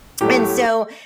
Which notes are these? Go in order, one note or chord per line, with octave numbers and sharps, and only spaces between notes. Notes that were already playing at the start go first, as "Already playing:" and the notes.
A2 F#3 A3 G4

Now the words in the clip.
And so